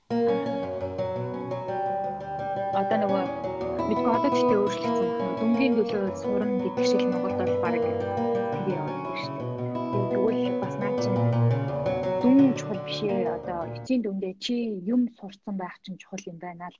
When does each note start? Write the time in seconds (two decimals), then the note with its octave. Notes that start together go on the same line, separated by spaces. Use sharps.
0.10 A#3
0.28 C#4
0.46 C#4
0.63 F#2
0.81 F#2
0.98 F#3
1.16 B2
1.34 C#4
1.51 F#3
1.68 G3
1.86 D2
2.04 D2
2.20 G3
2.39 G3
2.56 G3
2.73 G3
2.91 E3
3.09 C#4
3.26 E2
3.44 F#3
3.61 E2
3.79 E4
3.96 B3
4.14 E4
4.32 B3
4.48 E3
4.67 E4
4.84 A#3
5.02 E4
5.19 C#4
5.37 C#4
5.54 A#3
5.72 A#3
5.89 E3
6.07 F#2
6.24 B3
6.42 B3
6.59 F#3
6.77 B3
6.94 D4
7.12 B3
7.30 G2
7.47 E3
7.65 A#3
7.82 G2
8.00 G3
8.17 A#3
8.35 G3
8.52 D3
8.70 F#3
8.87 C#4
9.05 E4
9.23 C#3
9.40 B2
9.58 B2
9.75 E4
9.93 B2
10.10 B3
10.28 B3
10.45 F#3
10.63 C#3
10.81 B3
10.98 A#2
11.16 A#2
11.32 A#2
11.51 C#3
11.68 E2
11.86 F#3
12.03 F#3
12.21 F#3
12.39 D3
12.56 D3
12.74 D3
12.91 D2
13.09 A#3
13.26 D2
13.43 D2
13.61 A#2